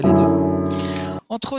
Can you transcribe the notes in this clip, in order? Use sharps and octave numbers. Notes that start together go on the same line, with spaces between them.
F#2 D3 F#3 C#4 E4